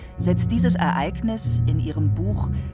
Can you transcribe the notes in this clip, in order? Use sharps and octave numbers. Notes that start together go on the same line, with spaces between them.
B1 F#2 A#2 F3
F3
C2
E1 A#2 D4
G1 G#2
F1 D2 C3 G3